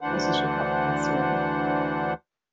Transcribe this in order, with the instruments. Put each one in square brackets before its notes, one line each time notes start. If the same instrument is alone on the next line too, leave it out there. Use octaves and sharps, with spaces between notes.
[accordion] D2 E3 D4 C5 F#5